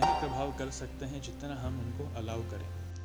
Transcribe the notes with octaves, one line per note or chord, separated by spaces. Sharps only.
G5 A#5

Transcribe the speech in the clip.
ही प्रभाव कर सकते हैं जितना हम उनको अलाउ करें,